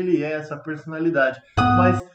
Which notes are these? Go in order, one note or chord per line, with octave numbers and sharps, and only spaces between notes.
G#2 B3 F#5 D#6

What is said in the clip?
ele é, essa personalidade. Mas